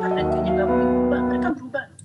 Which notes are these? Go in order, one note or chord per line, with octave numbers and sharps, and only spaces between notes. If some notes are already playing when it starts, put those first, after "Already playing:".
Already playing: F#3 A4
D#5
D#2
E5
F#3
F5
B3 F5
B3
B3